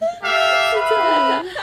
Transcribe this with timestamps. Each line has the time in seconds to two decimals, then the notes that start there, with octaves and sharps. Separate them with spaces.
0.22 G4 A4 E5 F5
0.76 B4 E5 F5 B5